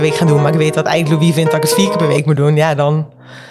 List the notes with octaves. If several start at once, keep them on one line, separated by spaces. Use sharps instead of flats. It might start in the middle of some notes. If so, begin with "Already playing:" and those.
Already playing: D#3 F#4 G#4
A#4
G#3 D#4 G#4
F#4
D#3
G#3 D#4
D#3 A#4
B4
G#3 D#4
C#5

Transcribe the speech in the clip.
week ga doen, maar ik weet dat eigenlijk Louis vindt dat ik het vier keer per week moet doen, ja, dan